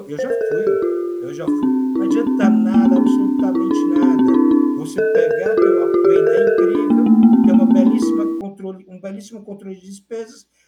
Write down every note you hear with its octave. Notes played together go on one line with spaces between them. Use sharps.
C5
A#4
A4
A4
G4
F4
D4
C4
E4
D4
C4
A3
A#3
C4
D4
C4
C4
E4
D4
D4
C4
C4
E4
D4
D4
A4
A#4
A#4
A4
F4
G4
F4
G4
A4
A#4
A#4
A4
F4
D4
A#3
A3
A#3
C4
A3
A#3
C4
D4
E4